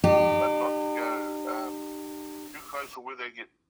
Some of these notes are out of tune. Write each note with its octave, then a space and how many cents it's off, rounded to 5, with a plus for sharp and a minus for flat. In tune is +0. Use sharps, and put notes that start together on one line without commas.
D#4 -45 G4 -10